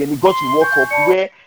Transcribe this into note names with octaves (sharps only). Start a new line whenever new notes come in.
C6
G#5 C#6 G6
D5 A5 B5 C#7